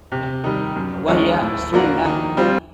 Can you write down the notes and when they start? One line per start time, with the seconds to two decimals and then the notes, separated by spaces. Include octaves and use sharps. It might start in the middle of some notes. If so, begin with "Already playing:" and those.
0.12 C3
0.44 D#3 G3
0.76 F#2
1.08 D#3 G#3 C#4 F4
1.41 A2
1.73 F3 A#3 D4 F#4
2.05 D#3
2.37 G3 C4 F4